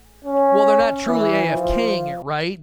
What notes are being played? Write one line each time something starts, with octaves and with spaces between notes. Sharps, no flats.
C#4
E3
F3